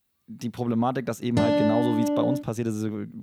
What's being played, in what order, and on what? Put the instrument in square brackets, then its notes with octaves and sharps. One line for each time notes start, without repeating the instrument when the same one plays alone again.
[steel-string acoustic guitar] D4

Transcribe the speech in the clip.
die Problematik, dass eben halt genauso wie es bei uns passiert ist,